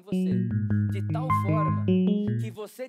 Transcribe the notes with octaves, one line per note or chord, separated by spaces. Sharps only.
F#3
A#2
G#2
G#2
G#2
D#3
G#2 C6
D#3
G#2
F#3
G#3
A#2